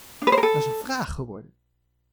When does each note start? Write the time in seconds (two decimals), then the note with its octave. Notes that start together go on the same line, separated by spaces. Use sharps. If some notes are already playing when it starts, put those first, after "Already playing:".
0.22 D4
0.27 B4
0.32 C5
0.38 A#4
0.43 A4